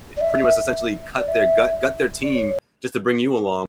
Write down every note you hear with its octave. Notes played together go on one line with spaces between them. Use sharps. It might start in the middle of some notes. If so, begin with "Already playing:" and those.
D5
E5
D5
E5
D5
C#5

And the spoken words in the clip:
pretty much essentially cut their gut gut their team just to bring you along.